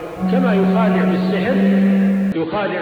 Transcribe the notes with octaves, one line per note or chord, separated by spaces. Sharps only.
F#3
G3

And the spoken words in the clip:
كما يخادع بالسحر يخادع